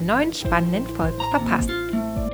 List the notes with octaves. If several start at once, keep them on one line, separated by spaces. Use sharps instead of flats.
A#5
D#2
F4
A3